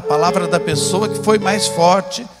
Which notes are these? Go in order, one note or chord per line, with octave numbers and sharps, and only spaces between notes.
A4
A3 G#4 A4 C#5
A2 D3 G3 C#4
A4 C5 C#5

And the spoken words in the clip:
palavra da pessoa que foi mais forte,